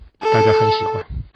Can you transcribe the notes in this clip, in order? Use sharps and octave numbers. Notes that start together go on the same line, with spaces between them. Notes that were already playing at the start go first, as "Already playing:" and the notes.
A4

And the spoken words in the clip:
大家很喜欢。